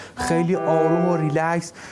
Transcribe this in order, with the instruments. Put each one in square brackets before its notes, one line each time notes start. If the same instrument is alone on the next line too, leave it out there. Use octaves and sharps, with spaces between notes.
[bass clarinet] B3
[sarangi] E3 [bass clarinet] G4